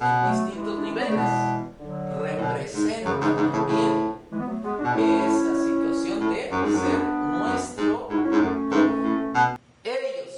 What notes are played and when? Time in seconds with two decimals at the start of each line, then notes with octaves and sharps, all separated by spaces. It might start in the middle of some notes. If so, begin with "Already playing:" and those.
Already playing: B2
0.22 F#3 A3
0.54 E3 G#3
0.77 D4
0.87 C#4
0.97 B3
1.07 C#3 A3
1.16 B2 E3 G#3
1.79 D3 F#3
2.38 A2
2.42 B2
2.74 G#2
3.01 F#3
3.05 F#2 C#3 E3
3.21 G#2
3.37 G#2
3.53 A2
3.68 A2
4.31 E3 G#3
4.40 B3
4.47 F#3 A3
4.62 G#3 B3
4.78 D4 F#4
4.84 B2
4.94 A2 C#4 E4
6.20 A2
6.51 F#2
6.63 G#2
6.75 F#2
6.83 B3 D4
7.46 F#2
7.77 G#2
8.09 G#2 E4
8.16 F#4
8.23 C#4 E4
8.31 G#2
8.40 F#2 A3 C#4
8.71 G#2
9.03 A2
9.35 B2